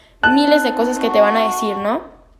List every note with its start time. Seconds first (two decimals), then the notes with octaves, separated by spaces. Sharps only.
0.23 C4 D#4 A5 F#6
1.03 F#4